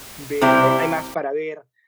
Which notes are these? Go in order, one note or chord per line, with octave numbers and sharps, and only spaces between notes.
C3 G3 C4 E4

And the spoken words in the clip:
ver, hay más para ver,